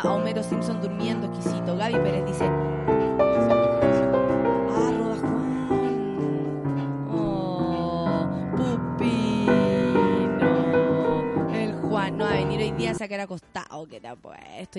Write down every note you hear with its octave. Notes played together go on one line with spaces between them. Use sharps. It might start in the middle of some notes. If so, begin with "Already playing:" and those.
A#1 C5
A#1
A#2
A#1
D2 B4
D2 A#4
C2 A4
D5
A#2
D5
C2 C#5
C5
C2
A#4
E3 A4
G#1
G#1 G4
D3
C#3
E3
E2
F#1
E1
E1
G1 B4
G2 A#4
G#1 B4
B4
G#1
A#4
A1
A1
A4
D2 A#4
F3